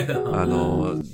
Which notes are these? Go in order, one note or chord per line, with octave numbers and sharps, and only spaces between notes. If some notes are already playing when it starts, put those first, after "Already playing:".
B4
F#4 G#4
D#3
B3 F#4
D#3
D#4